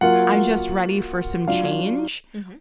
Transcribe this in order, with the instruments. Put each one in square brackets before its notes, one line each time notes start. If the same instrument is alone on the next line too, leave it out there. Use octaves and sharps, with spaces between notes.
[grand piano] F#3 A#3 F4 F#5
F#3 D4 F4 F5